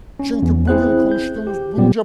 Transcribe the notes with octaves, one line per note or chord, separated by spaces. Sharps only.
C#4
E2
C4 E4 G#4 C5 F#6
G6
G4
A#2 F#3 G3 B3 C4 G4